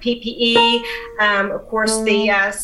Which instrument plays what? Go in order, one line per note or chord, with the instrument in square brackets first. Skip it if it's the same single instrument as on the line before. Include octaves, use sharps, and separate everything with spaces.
[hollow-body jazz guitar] A#4 A#5
[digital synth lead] A3